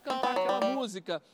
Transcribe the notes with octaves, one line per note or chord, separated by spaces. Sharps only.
C4
B3
F#3
G3
G3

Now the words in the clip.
cantar aquela música.